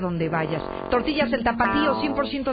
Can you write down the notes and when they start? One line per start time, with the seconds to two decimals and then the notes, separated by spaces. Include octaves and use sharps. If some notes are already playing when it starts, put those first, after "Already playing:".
0.21 F#1
1.21 A#3
1.64 A2 G3